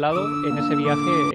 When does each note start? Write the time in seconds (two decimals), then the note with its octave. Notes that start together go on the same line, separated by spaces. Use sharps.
0.11 D6
0.15 D3 E6
0.50 A#3 D4
0.84 D3 D6